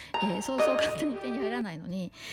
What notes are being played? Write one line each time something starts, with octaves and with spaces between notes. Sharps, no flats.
A#5
D3 D#5
G4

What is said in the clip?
えー、そうそう簡単に手に入らないのに、